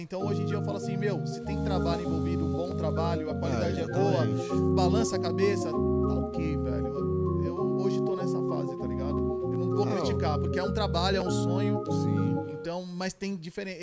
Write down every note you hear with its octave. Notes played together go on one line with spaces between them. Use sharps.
G#2 D#3 A#3 G#4
A#4
C3 D#3 A#3
D#2 D#3 G#3 C#4
G#4
F2 C#3 F#3 C4
F2 D#3 G#3
A#4
F2 C#3 F#3 A#3
A#2 F3 C4 C5
G#4
F2 D#3 F#3 C4 F#4
G#2 F#3 A#3 F#4
F4
D#2 C#3 G#3 C4 F#4
G#4
D#2 C#3 F3 C4
F2 D#3 F#3 F#4
F4
C#3 G#3 C4 F#4
C#3 F3 C4 F#4
F4
D#2 C#3 G#3 C4
F#4
A#2 F3 C4
G#4
F2 C3 F#3 G#4
G#4
D#2 C#3 F#3 A#4
A#2 G#3 C#4 G#4
G#2 D#3 F#3 C#4 G#4
A#4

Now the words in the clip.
Então, hoje em dia, eu falo assim, meu, se tem trabalho envolvido, um bom trabalho, a qualidade é boa, exatamente. balança a cabeça, tá ok, velho. Eu hoje tô nessa fase, tá ligado? Eu não vou Não. criticar, porque é um trabalho, é um sonho. Sim. Então, mas tem diferença.